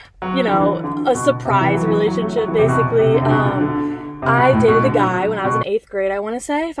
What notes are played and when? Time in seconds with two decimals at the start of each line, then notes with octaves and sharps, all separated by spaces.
0.22 F#3
0.47 D3
0.53 E3
0.84 D3
1.15 B2
1.45 C3
1.61 E3
1.75 F#3
1.87 E3
2.07 F#3
2.22 A3
2.37 F#3
2.48 E3
2.59 C3
2.68 B2
2.99 C3
3.14 D3
3.22 C3
3.30 B2
3.46 D3
3.61 D3
4.22 C3
4.38 B2
4.53 A2
4.68 B2
4.83 D3
4.99 F#3
5.45 B2